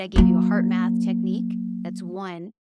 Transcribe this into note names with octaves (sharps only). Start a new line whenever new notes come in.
F#3 A#3